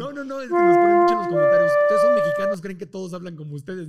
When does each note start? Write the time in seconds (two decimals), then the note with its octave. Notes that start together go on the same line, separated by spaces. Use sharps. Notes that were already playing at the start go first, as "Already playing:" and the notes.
0.50 F4
1.33 D5